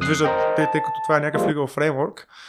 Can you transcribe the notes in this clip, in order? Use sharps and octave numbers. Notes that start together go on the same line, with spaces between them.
F2 D#6 F#6 C7
A#4 C5 D#5 G5
A5
F3 G3 G#3 A#3 F4